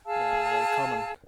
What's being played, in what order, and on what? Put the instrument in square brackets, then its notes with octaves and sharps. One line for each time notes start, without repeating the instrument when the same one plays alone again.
[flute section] G#4 F5 A5 E6